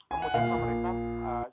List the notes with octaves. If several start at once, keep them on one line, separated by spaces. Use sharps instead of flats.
G#5
F#5
A#2 F5
A#1